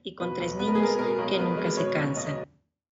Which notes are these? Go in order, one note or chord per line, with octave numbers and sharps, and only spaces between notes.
B2 B4
B1
B3 B4
A#4
G#4
G#3 A#4
B2 A#4
B1
B3 B4
G#3
B2 C#5
B1
B1 D#5